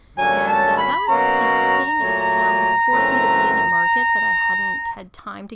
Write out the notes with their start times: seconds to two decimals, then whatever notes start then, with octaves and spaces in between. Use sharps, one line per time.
0.16 G2 D3 F#3 A#3 C#4 G#5
0.47 A5
0.77 B5
1.08 B2 F#3 A#3 C#4 A#5
2.00 A#2 F#3 A3
2.91 F#2 C#3 E3 A3 C4